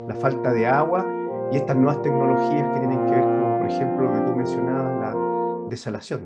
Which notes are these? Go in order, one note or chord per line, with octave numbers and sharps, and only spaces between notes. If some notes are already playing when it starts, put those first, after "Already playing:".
Already playing: A#2 A#3
F4 A#4
F2 F3 A#3
F4 A#4
A#2 G3 A#3 G4 C5
F4 A#4
C3 A#3 F4 A#4
A#2 A#3 C4 F4
G2 F3 C4
D4 G4
F2 C3 F3 C4 F4 A#4
G4 C5
F2 F3 A#3 F4 A#4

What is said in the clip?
La falta de agua y estas nuevas tecnologías que tienen que ver, como por ejemplo lo que tú mencionabas, la desalación,